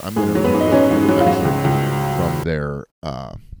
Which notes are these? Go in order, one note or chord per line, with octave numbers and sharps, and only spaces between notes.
G#2 G#3 G#4
F#3
B3 B4
G#2
D#5
F#3 C#4 C#5
G#2
F#3
F4
F#3 F#4
C#2
C#2